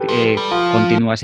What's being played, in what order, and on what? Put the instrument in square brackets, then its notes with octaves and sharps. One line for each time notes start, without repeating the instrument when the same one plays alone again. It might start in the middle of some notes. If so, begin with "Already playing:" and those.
Already playing: [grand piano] G4 A4 B4
[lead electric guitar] F3
G3
[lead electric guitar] F3 [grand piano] F4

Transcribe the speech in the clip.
eh, continúas